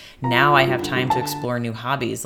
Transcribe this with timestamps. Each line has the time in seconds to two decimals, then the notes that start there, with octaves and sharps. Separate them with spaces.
0.24 F3 A#5
0.38 F3
0.53 G2
0.67 G3
0.82 D3
0.96 G3
1.10 D3 A5